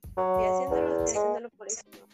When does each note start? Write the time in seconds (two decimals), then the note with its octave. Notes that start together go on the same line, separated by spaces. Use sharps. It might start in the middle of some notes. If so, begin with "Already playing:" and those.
0.17 F#3
0.71 E2
1.15 G#3